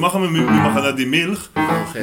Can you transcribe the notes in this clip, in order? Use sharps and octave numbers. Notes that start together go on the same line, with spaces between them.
B2
A2
G#2
A2
D#3
E3